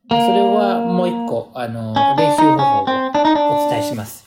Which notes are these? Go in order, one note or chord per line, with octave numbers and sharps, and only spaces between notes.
A#3
C#4
D4
D#4
C#4
C4
D4
D#4
D4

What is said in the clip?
それはもう一個、あの、練習方法をお伝えします。